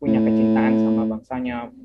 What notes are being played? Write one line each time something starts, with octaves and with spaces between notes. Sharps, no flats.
A2